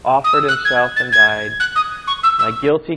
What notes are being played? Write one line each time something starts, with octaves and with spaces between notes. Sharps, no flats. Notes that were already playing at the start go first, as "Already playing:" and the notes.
D#6
E6
F#6
G#6
A6
G#6
F#6
D#6
C#6
E6
E6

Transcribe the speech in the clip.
offered himself and died. My guilty